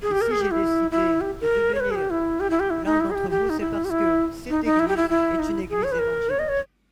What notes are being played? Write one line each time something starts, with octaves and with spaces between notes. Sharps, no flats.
G#4
G4
A#4
G#4
G4
E4
E4
G4
A#4
C#5
B4
G#4
G4
E4
G4
E4
G4
E4
D#4
E4
G#4
G4
G4
D#4
E4
G4
E4
D#4
D#4
E4
G4
E4
E4
D#4
E4
G#4
C#5
B4
A#4
C#5
D#5
C#5